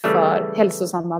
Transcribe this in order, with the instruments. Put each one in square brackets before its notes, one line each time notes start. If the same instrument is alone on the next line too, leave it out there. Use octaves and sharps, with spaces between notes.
[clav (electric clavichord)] C#3 E3 G3 A3